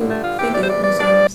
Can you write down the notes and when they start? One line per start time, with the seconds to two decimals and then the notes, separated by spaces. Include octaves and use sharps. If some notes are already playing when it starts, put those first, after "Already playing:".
Already playing: G2 D3 F3
0.09 A3
0.24 F4
0.39 E2 C3 E3 G4
0.54 D5
0.63 C5
0.68 D5
0.84 D5
0.99 G2 F3 D5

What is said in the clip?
eu peguei alguns ônibus